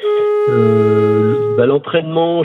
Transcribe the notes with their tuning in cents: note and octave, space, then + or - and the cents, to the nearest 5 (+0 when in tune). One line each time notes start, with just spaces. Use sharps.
G#4 +5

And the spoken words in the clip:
euh bah, l'entraînement